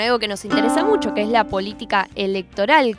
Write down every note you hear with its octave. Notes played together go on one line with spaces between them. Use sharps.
C4 D4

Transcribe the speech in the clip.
algo que nos interesa mucho, que es la política electoral.